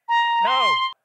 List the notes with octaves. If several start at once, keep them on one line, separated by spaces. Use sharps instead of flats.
A#5
C6